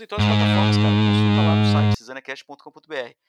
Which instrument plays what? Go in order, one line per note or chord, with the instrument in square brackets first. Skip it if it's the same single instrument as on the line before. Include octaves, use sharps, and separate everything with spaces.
[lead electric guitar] G#2